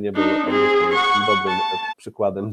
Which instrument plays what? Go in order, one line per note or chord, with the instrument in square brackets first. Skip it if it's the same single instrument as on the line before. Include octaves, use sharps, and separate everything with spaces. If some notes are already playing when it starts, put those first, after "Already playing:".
[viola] D4 D#4
C4 G#4
F#5 C#6
A5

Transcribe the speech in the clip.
nie był gdzieś tam tym dobrym przykładem